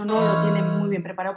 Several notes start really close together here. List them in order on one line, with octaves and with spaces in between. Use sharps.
A3 D#4 E3 F4 C#4